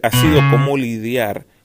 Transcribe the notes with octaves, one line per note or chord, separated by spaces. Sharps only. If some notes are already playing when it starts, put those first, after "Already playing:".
B2
E2
C#3